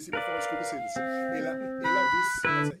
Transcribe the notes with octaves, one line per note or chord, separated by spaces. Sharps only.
A#4 B4 D5 F5
C4
B5 F#6
D3 E4 B4